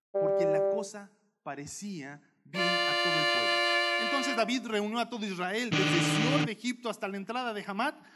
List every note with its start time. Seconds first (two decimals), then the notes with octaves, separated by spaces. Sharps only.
0.15 G3
2.56 F4 D5
5.72 D#3 D4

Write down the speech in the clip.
porque la cosa parecía bien a todo el pueblo. Entonces David reunió a todo Israel, desde Sior de Egipto hasta la entrada de Hamat,